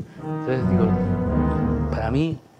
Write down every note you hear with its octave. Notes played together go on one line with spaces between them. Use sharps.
D#3
G1 F#2 B2 F3 F#3 B3
A1 D2 D#3 G#3 B3
D2 A2 A#3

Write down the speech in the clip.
Entonces digo, para mí